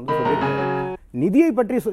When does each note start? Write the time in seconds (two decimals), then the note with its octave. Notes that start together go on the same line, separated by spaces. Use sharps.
0.08 D#3 B5
0.25 F#1 A#5
0.41 C#3 G#5
0.58 F#3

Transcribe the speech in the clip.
வந்து சொல்லியிருக்காரு. நிதியை பற்றி